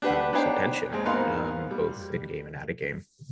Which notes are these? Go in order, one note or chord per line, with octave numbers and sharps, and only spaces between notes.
D4 G4 B4 F#5
B3 D4 D#4 C5 C#5 G5
D#2 G#3 C4
G#2 A#3 B3 D#4 F5 C6
G3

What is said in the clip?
um, some tension, um, both in game and out of game.